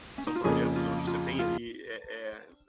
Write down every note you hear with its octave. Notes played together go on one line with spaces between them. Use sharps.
C#4
D#4
F4
F2 C#3 A#3 G#4
F4
F4
F4